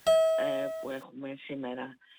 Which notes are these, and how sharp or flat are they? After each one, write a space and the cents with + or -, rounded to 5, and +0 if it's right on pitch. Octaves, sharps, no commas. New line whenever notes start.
E5 -40